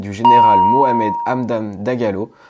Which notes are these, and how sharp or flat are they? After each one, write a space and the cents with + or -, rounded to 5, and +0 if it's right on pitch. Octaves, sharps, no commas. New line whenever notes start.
A#5 +20